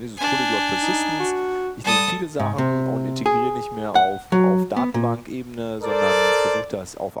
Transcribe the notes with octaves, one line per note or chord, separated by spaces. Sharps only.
D4 G#5
D#4
F#4
G3 A4 D#6
G#2
C3
G#4
F#5
F#3
B3
A#2
A4 A#4 C5 D5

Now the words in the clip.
Dieses Polyglot Persistence. Ich nehme viele Sachen und integriere nicht mehr auf, auf Datenbankebene, sondern versuche das auf